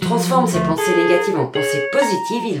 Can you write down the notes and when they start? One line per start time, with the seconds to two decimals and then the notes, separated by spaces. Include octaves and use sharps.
0.02 F3 F#3
0.54 D2 F3 A3
0.78 G#4 A4
1.55 G#4 C#5
2.02 A#5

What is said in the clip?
transformes ces pensées négatives en pensées positives, il